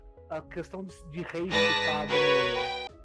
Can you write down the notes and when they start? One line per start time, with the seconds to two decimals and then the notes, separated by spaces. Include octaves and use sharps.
1.50 G#2 G#3 B4 D5 A5 A#6
2.08 F#4 A#4 B4 C#5
2.55 G5